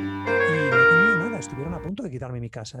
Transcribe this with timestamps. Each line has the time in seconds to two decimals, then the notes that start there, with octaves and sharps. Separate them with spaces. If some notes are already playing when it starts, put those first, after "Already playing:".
Already playing: G2
0.26 A#3 C5
0.40 C#5
0.54 C5
0.71 A#3 A#4